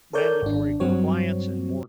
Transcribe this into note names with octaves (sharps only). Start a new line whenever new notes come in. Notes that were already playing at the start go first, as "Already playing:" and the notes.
A4 A#4 C#5 D5 G6
G#1 D4
G2 F#3 C4 C#5